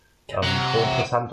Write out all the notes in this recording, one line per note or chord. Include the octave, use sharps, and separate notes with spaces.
C3 F#5 A#5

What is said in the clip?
ähm, so interessant.